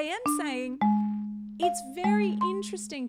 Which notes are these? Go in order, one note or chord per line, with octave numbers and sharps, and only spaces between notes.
D4
G#3
F5
G#3
C6